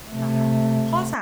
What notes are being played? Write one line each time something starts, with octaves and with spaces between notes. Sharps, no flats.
C3 A3